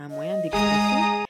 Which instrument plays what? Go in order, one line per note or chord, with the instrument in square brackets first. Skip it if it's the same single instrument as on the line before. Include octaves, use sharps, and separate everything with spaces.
[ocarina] D#5
[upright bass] G#3 [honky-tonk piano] G#4 [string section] A#5 D#6